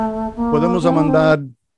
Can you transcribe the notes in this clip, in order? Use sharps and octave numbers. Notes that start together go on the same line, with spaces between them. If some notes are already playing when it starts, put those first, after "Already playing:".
Already playing: A3
A#3
C4
D4
C4